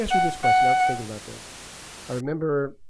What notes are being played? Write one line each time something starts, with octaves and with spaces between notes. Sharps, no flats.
F#5
F#5